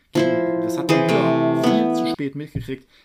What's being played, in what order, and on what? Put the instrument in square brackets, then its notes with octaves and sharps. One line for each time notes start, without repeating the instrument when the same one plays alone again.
[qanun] F3 E4 C5
E3 G#4 C5
C3 A3
B3 E4